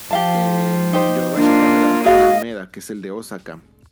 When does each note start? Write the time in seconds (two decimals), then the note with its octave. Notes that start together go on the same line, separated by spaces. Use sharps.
0.11 F3 G4 F5 A5
0.93 D#4 G4 C5
1.36 A#3 D4 F4
2.04 F#4 G#4 D#5 F5